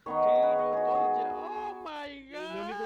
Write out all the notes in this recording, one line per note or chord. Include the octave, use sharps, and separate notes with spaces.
D#3 B3 D#4 C#5
G#4
B4
C#5
D#5
F#4 G#4
G#4